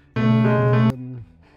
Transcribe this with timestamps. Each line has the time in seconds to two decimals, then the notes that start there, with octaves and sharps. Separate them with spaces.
0.16 B2 A3
0.44 G#3
0.58 B2
0.73 A3